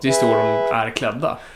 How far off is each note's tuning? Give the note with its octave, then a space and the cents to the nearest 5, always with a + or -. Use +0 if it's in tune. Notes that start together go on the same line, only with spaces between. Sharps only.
G#4 -20 B4 +0 E5 +0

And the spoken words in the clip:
Det är så de är klädda.